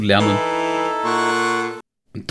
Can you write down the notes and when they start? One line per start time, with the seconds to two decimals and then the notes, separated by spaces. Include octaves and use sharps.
0.19 E3 D#4 E4 A4
1.05 A#2 F#5 C#6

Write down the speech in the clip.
lernen. Und